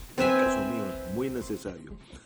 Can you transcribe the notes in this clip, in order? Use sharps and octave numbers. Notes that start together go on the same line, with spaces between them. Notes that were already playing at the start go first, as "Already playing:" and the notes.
C4 B4 E5 G#5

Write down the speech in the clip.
en el caso mío es muy necesario.